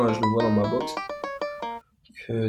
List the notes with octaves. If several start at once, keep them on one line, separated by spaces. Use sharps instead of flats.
F3
B5
D#4
E4
D#3
G4
D5
C#5
D5
A#3